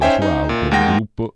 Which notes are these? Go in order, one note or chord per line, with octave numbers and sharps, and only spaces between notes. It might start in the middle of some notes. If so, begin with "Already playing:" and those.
C#4 D#4 C5 E5 G5 G#5
D#4
A#2
D#2 G#3 F#5 G5 A#6